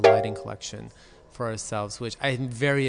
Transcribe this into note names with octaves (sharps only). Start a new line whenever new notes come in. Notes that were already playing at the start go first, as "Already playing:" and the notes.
G4 A#4 C#5 E5 F5 G5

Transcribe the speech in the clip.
lighting collection for ourselves, which I'm very